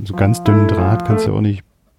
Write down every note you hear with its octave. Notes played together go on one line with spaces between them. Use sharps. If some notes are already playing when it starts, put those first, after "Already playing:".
F3
A3 E4
F3
A3